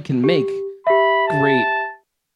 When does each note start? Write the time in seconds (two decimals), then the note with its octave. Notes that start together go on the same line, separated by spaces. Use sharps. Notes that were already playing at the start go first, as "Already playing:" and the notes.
0.24 G4
0.87 G4 E5 B5
1.28 A5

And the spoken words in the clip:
can make great